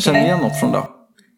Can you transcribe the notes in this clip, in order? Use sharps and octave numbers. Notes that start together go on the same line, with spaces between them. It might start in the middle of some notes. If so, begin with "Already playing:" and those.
D3 E5 F5 A#6